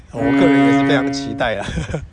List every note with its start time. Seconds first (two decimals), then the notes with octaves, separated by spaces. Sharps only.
0.19 C#3